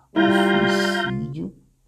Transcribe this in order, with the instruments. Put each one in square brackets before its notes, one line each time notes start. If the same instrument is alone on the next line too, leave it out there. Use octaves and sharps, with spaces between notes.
[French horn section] G3 [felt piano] E4 [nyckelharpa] F4 [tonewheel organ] F5 A#5 G6